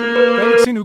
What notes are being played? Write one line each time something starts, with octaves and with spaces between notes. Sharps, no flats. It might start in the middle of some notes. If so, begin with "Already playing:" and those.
Already playing: A#3
B4
A#4